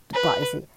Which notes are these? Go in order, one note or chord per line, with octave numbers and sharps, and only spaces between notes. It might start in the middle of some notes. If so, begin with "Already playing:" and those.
B4